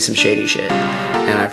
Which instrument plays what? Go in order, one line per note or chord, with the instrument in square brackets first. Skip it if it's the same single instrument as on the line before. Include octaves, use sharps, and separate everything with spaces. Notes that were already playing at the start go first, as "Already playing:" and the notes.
[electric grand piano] D4 D#7
B1 C#3 G3 F4 F5
A#3 F4 G4 A4 F#5 A#5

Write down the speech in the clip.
some shady shit. And I've